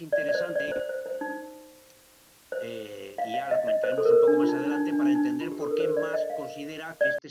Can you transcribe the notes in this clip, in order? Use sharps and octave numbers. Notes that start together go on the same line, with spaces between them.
D5
D5
C5
D5
C5
C5
C5
D#4
C5
F5
F5
D#5
D#5
C5
A4
A#4
D4
F4
D#4
D4
D#4
D4
D4
D#4
F4
G4
A4
A#4
C5
D5
D#5
F5
D5